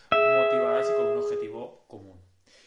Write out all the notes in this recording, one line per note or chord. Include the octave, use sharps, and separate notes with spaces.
G#4 E5